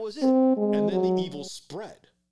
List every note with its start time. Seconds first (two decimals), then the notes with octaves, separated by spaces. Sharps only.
0.22 C4
0.57 G#3
0.91 F#3